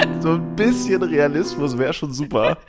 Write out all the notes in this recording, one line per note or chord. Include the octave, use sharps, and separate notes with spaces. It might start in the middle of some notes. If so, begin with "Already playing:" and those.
Already playing: C3 E3 B3 D4 F4
B2 G3 B3
B2 B3 F4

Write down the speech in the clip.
so ein bisschen Realismus wäre schon super.